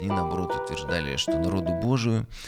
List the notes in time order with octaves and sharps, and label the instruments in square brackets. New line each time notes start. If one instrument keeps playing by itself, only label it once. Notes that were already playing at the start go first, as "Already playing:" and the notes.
Already playing: [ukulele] A#4
G4 B5
B4 A#5
B4
E4
E4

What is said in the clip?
Они, наоборот, утверждали, что народу Божию,